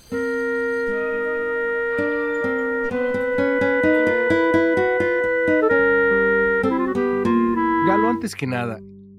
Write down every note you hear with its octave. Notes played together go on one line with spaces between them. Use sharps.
C4 A#4
D4
C4
B3 B4
C4
C#4
C#4
D#4
F4
E4
E4
F#4
F4
E4
D#4
A4
C#4 A#4
C4 A4
E4
F4
F#4
B3 G4
A#3 F4
E4